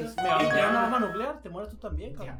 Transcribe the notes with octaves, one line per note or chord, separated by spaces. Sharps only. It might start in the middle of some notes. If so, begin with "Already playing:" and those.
F#5
C#6
D#5
G#6
E6